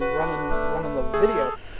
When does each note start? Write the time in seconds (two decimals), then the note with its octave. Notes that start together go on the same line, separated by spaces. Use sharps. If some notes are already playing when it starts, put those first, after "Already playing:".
Already playing: F#4 B4
0.19 D4
0.50 A3
0.82 A3
1.13 G#4 A4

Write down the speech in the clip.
running running the video.